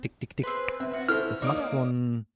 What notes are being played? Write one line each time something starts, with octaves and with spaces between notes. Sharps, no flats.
C4 G#4 B4 C5
C4 E4
F#4
C#4 E4 A4 C5 F6
A#3 D#4 C#5 D5 D#6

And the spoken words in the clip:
Tick, Tick, Tick. Das macht Ja. so ein